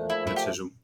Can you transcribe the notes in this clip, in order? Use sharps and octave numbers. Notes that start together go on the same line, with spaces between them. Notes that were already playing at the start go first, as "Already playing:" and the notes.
Already playing: A#2 F3 A3
E4
E4
G4